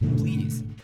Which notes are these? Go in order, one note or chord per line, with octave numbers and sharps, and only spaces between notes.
G#2 B2 D3 A3